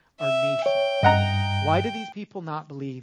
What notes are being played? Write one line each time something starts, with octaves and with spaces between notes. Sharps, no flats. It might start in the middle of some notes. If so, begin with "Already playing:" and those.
E5
C#5 G5
G2 D#5 F#5 A#5